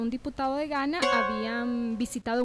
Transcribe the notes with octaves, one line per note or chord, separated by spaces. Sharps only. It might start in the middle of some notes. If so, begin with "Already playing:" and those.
C5 C#5 F#5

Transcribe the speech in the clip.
un diputado de Ghana habían visitado